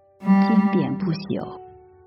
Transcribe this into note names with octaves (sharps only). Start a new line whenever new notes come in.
G3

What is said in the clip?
经典不朽。